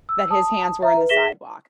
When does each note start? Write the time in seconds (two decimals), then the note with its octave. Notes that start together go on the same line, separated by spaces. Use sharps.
0.09 E6
0.31 A5 D#6
0.83 E5 A#5
0.97 B4
1.09 G#4 E5 A#6 B6 E7 G7